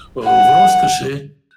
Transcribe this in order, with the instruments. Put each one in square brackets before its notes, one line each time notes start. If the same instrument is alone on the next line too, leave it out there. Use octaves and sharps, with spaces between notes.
[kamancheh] F#5